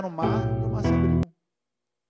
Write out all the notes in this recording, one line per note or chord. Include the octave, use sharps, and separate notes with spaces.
B1 A2 A3 G4
E2 B2 B3 E4